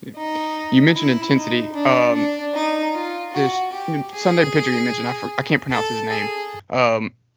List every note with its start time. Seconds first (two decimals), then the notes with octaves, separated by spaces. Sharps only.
0.16 D#4
0.95 E4
1.35 D#4
1.74 D4
2.13 D4
2.54 D#4
2.94 F4
3.33 F#4
3.72 G4
4.12 G#4
5.71 A4
6.10 G#4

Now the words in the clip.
You mentioned intensity. Um, there's Sunday pitcher you mentioned, I for, I can't pronounce his name. Um,